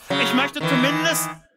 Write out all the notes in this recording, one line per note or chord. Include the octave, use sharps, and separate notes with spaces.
C#3 F#3
D#3 E3